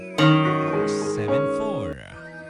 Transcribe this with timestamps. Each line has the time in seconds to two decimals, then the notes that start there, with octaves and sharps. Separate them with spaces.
0.18 D#3 C#4
0.45 F#4
0.73 G#3
1.01 G#3
1.28 C#4